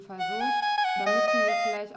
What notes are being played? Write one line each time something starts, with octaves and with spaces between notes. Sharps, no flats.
F#5
G#5
G#5
G#5
F#5
D#5
D#5
F5